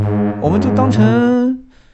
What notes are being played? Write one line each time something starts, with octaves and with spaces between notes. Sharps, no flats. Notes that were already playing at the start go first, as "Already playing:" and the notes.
Already playing: G#2
F2
F#2
G#2
A#2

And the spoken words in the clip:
我们就当成